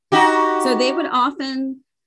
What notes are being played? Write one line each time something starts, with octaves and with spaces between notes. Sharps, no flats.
D#4 F#4 G4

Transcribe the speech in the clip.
So they would often